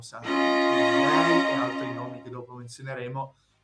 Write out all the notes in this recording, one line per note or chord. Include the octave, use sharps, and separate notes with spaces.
C#4 F4 D#5 A#5